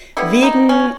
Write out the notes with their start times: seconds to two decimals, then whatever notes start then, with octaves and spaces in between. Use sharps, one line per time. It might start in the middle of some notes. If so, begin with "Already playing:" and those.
0.17 D3 G3 B3 E4
0.43 D#4
0.69 C#4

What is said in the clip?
Wegen.